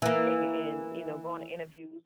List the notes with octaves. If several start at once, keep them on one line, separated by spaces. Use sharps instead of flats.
E3 A#3